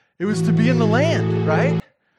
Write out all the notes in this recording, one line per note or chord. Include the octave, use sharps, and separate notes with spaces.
A2 E3 F#4
A4
G#4